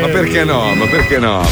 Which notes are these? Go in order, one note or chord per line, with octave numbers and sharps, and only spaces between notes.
E2
C#3 B6 D#7